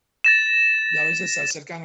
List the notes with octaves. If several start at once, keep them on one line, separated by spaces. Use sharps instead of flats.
A6 A#6 E7